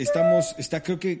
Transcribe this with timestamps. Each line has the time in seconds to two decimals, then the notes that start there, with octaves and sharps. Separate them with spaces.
0.06 D5
0.16 E5